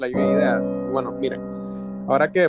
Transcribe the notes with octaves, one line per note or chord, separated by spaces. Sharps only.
C2 B3 C#4 D#5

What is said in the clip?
la lluvia de ideas. Y bueno, miren, Ahora que